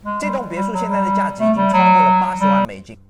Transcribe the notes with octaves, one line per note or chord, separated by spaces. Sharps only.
G#3
G3
G3
F#3
G3
A3
G3
F#3
G3